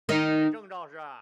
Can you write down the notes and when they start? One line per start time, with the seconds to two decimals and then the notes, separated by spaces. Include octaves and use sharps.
0.09 D#3 D#4